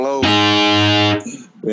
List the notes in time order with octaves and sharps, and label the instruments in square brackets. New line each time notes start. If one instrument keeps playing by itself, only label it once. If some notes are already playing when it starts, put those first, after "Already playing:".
[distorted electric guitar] D#4 G#4